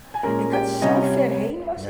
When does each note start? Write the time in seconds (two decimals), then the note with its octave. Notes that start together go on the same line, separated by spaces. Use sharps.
0.14 G#5
0.23 A#2 G#3 C#4 A#4 A#5
0.53 G4 G5
0.82 C3 G3 C#4 D#4 D#5
1.01 C#4 C#5
1.31 C#5